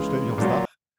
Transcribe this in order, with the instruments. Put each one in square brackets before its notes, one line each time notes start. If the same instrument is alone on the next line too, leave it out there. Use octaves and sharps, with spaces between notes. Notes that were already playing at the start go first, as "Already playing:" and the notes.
Already playing: [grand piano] C#3 E3 G#3
A#2 F#3